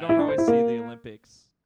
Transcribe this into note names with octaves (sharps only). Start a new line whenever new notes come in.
E4
D4
C5
E4
A#3